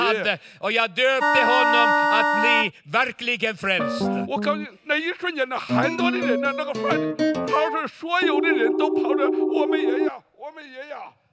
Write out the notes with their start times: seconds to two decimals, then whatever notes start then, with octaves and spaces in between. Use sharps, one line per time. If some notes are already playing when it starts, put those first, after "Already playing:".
1.21 D4 A#5
3.79 A#3 C#5 D5 D#6 A6
4.01 G3 B3 F5
4.36 G#3
5.69 B2
5.83 E4
5.99 B3
6.22 C#5
6.45 C#5
6.75 A3
6.91 D#3
7.19 D#4
7.34 F2
7.48 A4
8.22 D#4 F#4 G4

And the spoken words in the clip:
hade och jag döpte honom att bli verkligen frälst. 我告诉你，那一瞬间呢，很多的人呢，那个饭，好像是所有的人都跑着，我们也要，我们也要。